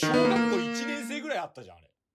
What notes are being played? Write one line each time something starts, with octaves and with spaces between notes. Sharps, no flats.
D#3
B3
A#3
A#3